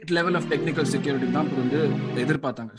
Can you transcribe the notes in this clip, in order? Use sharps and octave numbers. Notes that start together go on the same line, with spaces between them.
D#3 G3 A#3 F4
C3 F3 A3 G4
B2 F#3 B3 F#4
C3 D#3 G#3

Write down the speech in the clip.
லெவல் ஆஃப் டெக்னிக்கல் செக்யூரிட்டிக்கு தான் வந்து எதிர்பார்த்தாங்க.